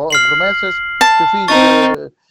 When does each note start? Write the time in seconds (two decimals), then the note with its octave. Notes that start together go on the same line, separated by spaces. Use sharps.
0.10 F6 C7 F#7
1.01 A5
1.48 C4 D#4 C#6 A6